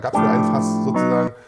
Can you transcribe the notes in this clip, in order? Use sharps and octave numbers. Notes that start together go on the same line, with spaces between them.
A2 F3 A3 D4 G4
F#3 B3 D#4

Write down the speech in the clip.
gab es nur ein Fass sozusagen.